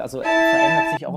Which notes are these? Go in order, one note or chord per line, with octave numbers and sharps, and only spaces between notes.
E4 A5